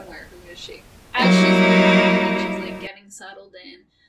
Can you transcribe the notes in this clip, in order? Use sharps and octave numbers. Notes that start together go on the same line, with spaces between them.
F#3 G3 A#3 D#4 E4